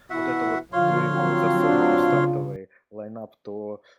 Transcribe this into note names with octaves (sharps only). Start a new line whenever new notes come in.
B2 E3 E4 F#4 E5 F#5
D3 F3 F4 C#5 F5 C6
F#3 C4 F4
D4
C#3